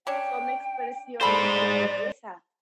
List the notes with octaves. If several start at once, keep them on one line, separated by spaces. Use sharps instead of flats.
C#4 D4 G5
G#3 A4 C5 D5 G#5 B5